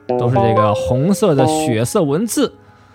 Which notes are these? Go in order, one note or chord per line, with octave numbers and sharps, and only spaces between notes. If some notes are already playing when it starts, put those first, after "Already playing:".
B2
G3
C5
D#3